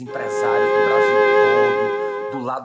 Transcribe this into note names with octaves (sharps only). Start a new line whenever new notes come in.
G#4 C5